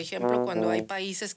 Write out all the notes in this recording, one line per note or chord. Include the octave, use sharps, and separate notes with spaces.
B2
A2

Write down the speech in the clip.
ejemplo, cuando hay países